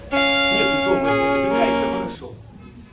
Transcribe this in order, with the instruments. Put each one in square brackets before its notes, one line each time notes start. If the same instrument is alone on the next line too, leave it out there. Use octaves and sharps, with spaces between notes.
[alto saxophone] C#4 [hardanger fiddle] F5
[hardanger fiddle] G#4
A#3